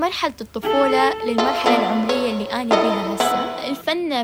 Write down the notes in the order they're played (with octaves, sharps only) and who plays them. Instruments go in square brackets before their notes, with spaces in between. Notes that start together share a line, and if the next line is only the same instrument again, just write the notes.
[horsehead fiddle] A4
[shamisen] F4 A4
B3 D4 F4
C#5
E4 A4 D#5
E3 B3 E4